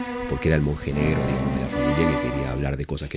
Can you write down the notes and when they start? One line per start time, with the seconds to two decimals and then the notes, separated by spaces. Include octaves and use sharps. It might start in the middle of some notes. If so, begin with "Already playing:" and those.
Already playing: B3
0.92 B2 G3 A3 C4
1.69 B3 D4